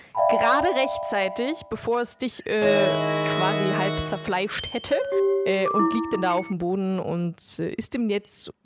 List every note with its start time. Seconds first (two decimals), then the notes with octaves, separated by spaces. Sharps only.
0.15 D5 E5 F5 G5 A5 B5
2.62 D#3 G#3 E4 F#4 C#5
4.58 G7
4.91 C#5
5.12 G4
5.66 D6
5.79 E4
6.30 C#7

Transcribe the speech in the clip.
gerade rechtzeitig, bevor es dich äh, quasi halb zerfleischt hätte. Äh, und liegt dann da auf dem Boden und äh, ist im Netz.